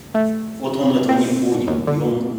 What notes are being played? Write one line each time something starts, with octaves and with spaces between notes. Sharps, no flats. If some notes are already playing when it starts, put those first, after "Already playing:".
A3
C4
D#2
D3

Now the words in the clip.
Вот он этого не понял, и он